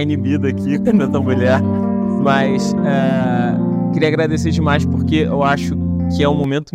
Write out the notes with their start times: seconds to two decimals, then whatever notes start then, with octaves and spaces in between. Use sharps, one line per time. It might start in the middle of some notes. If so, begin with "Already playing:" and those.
Already playing: G2 G3 D4 F4
0.12 G3
0.32 D4
0.50 G3
0.69 A#3
0.89 D4
1.07 G2
1.26 G3
1.46 A#3
1.64 G3
1.83 A#3
2.02 F4
2.21 D3
2.40 G3
2.59 A#3
2.77 F3
2.97 C4
3.16 A#2
3.35 A#2
3.53 F3
3.72 C4
3.92 C3
4.10 A#3
4.29 F2
4.48 F2
4.67 C3
4.87 A#3
5.05 F3
5.24 C4
5.43 F4
5.62 F2
5.81 F3
6.00 C4
6.19 F3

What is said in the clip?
inibido aqui com tanta mulher, mas é, queria agradecer demais porque eu acho que é um momento